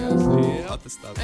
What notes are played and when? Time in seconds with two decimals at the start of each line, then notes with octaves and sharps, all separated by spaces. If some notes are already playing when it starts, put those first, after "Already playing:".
Already playing: B3
0.10 F3
0.26 C3